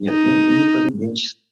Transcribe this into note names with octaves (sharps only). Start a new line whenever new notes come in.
D#4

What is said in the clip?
нет. Ни, ни поведенческих